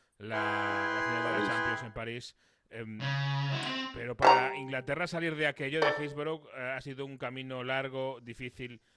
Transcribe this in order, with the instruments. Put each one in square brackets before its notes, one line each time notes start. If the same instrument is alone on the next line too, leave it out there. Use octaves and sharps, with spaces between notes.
[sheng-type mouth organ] E4 G#4 B4 G5 G#5 C6
[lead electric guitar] C#3
E4 F#4
C4
[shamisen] G3 A5 A#5
A4 D5